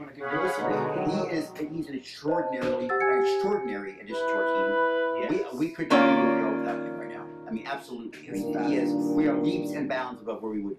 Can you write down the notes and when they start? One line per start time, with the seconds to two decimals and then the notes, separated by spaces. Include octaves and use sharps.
0.19 G#4 C#5 F5 F#5 G#5 B5
0.55 B2 D3 G#3 D#4 F#4
0.91 D#3 F#3
2.28 C5 D#5 A5
2.63 C5
2.89 G4 F#5 E6 A6
3.00 G4 G#5 G#6 C#7
4.12 E4 B4
5.90 D#3 A#3 C#4 F4 D5
8.29 G2 A#2 D#3 D4 A#4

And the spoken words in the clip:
one who can But do listen, it. he is he's an extraordinarily an extraordinary addition to our team. Yes. We, we could not be where we are without him right now. I mean, absolutely. I mean, he has. We are leaps and bounds above where we would